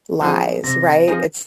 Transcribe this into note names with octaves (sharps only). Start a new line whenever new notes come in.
F3 C4 D#4 G#4
C3 A#6
F3 C4 D#4 G#4